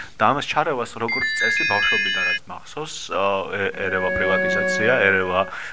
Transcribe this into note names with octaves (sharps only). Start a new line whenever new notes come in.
C7
A6
G#6
D#7
F#7
F#7
D#7
F#3 C#5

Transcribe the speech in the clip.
და ამას ჩარევას როგორც წესი ბავშვობიდან რაც მახსოვს ერევა პრივატიზაცია, ერევა